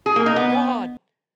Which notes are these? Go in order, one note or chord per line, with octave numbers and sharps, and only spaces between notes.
G#4
A#3
D#4
B3